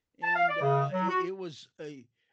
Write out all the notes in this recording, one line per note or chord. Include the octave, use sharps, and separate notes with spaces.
A5
F5
D5
C#3
F#3
F#4